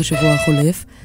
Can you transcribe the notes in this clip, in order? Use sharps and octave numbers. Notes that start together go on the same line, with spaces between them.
E5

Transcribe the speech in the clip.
השבוע החולף